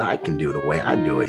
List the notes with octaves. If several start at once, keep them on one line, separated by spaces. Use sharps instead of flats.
G4
C#5
D#4 F4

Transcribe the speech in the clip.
i can do the way i do it